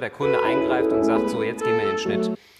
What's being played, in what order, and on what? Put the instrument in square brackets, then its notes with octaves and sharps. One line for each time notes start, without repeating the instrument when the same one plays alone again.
[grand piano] F#4 A4 [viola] B4
[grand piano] C#4 E4
E4 G#4
E4 G#4
F#4 A4
C#4 E4
A3 C#4
[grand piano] G#3 B3 [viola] B4
[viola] A4
[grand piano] F#3 A3